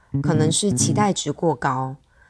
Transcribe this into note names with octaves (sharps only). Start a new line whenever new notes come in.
C#3
D3
A2 C#3
B2
A2 C#3